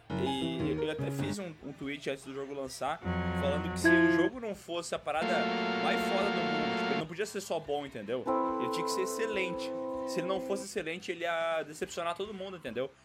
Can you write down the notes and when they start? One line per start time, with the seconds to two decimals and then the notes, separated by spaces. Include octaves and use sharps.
0.10 F#1
0.26 G#5
0.41 E3
0.60 D#2
0.78 A#4
0.98 C#3
1.19 G1
3.01 F2 F#3
3.84 F3 E4 E5 G#6
5.22 F#3 A3 A#3 F4 F5
8.26 C4 E4 A4 B4